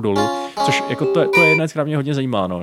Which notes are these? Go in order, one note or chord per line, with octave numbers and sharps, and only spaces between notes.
C#4 F4
G#3 C#4
G4
B4 A#5 B5 D7